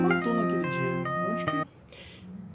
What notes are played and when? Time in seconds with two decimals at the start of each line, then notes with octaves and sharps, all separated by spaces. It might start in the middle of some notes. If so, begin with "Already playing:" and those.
Already playing: F3 C4
0.11 F5
0.22 D#5
0.64 C5
1.05 D#5
1.47 D#3 D#5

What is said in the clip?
matou naquele dia. Eu acho que.